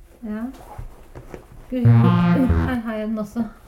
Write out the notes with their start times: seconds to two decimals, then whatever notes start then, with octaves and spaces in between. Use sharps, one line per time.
1.85 A#2
2.04 F3
2.49 E2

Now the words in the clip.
Ja. Gud, hvor, oh, her har jeg den også.